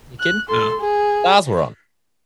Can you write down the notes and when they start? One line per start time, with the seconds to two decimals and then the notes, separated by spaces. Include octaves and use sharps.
0.20 F#6
0.49 A4 C6
0.80 G#4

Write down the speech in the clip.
You kidding? Oh, Stars were on.